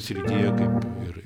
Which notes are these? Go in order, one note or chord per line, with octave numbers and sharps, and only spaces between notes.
G4
A#2 G3 A#3 A4